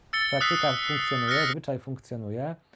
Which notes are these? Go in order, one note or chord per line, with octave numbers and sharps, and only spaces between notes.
E6 A6 C#7 G7
D#6 E6 F#6 B6 C7
F6 F#6 A6 A#6 C#7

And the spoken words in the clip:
praktyka funkcjonuje, zwyczaj funkcjonuje,